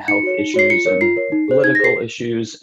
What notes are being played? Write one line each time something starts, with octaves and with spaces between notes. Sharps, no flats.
D#4 C#7
F#4 C#5
D#4
F#4 C#5 C7
F4 C#7
A#4 C#5
F4 C7
A#4 C#5
D#4
G#4 C5
D#4 G#6
A#6
G#4 C5 C7